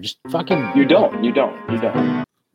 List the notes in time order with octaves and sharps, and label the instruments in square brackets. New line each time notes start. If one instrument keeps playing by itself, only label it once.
[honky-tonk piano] C3
C4 C#4 G4 A#4 C#7 D7
G#3 A#3
A2
B2 D3 D#3 G3 A3 B3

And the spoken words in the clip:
Just fucking. You don't. You don't. You don't.